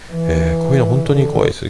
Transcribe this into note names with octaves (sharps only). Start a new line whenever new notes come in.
E3
D3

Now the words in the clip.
えー、こういうの本当に怖いです。